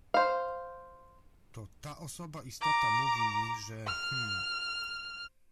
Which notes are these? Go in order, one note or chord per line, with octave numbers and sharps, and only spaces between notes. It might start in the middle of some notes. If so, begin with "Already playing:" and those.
C5 F5
A#5 D6
F6